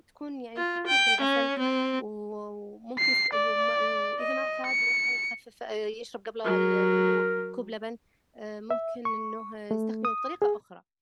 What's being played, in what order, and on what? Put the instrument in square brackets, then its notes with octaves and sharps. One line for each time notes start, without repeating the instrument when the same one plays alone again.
[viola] F4
G5
C#4
C4
[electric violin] C7
D5
D#5
C#7
[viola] F#3 [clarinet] A#4
[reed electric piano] E5
C#6
A3
D#6
G#4